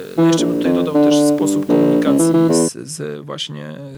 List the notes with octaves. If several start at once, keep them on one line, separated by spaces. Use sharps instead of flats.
E3
A#1
F2
D3
D3
G2
A#1
C#2
E3
E3
E2